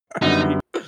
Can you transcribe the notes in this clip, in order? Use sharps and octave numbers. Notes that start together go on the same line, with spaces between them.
F#2 D3 G3 B3 D#4